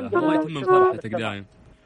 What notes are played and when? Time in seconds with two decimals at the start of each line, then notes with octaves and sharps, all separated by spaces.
0.15 F4
0.20 D#4
0.66 F#4